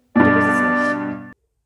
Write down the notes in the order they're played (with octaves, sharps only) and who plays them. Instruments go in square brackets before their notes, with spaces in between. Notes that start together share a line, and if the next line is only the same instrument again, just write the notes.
[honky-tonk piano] G2 B2 [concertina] D5